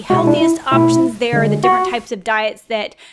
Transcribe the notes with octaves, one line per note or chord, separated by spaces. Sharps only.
B2 G#3 F#4
E4
D4
E4
B2 A3 E4
D3 G#3
F#4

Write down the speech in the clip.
healthiest options there, the different types of diets that